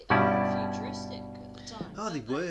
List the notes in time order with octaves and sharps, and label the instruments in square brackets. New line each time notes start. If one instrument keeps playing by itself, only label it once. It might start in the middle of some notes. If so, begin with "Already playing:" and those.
[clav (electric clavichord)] G2 B2 G3 C#4 E4 D5